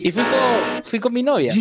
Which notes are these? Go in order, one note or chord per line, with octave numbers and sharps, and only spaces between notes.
B1 G#3 A3 B3 D4 D#4 A#4